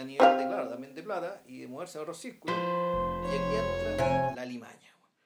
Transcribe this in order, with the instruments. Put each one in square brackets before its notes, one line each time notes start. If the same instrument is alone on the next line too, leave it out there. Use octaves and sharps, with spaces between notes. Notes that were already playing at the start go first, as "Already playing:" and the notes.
[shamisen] C4 G4 F5
[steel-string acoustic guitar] F3 [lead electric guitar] B4 C5
[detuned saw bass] F1
[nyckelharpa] C#5
[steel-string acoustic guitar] C3 G#5